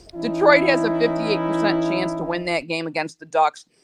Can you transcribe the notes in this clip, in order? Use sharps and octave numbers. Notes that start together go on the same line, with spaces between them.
E3 C#4 D#4 E4